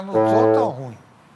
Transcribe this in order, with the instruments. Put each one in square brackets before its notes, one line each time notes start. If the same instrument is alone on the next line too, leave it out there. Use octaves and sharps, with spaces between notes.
[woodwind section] A2